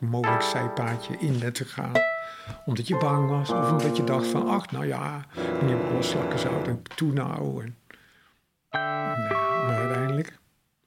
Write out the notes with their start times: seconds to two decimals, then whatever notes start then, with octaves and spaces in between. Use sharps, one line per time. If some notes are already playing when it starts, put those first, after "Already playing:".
0.24 G3 E4 G#4 A4
1.95 E5
2.92 A4 C5
3.49 A#2 D6
5.36 F2 A#2 E3 F#3 D4
8.74 D3 E5 G5 G6
9.31 G4 C#6
9.78 G4